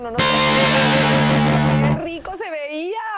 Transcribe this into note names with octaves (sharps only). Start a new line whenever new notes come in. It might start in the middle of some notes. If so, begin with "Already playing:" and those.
D2 C5